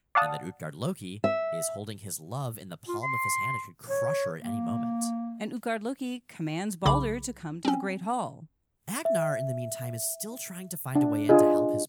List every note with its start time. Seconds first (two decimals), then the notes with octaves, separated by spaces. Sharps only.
0.15 D5 F5 F#5 A5 D#6
1.24 E5
2.88 F4
3.03 C6
3.89 C#5
4.41 A#3
6.85 B1 C#3 B5 D6
7.65 C4 C#4
9.05 E5
10.95 D4
11.29 D4 F4 G#4 D#5